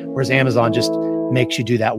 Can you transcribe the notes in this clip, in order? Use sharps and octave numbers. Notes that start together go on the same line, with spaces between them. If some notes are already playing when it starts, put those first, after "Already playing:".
Already playing: E3 A#3 C#4
E3 A3 E4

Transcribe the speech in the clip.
Whereas Amazon just makes you do that